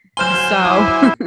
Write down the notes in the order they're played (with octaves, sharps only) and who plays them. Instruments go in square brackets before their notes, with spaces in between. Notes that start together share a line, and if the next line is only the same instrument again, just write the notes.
[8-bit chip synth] F#3 C5 G#5 [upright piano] C6 F6 G6 [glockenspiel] E7 G7
[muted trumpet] E4 [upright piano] D6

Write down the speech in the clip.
so,